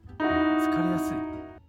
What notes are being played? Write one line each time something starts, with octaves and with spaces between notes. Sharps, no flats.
D#4 E4 F#4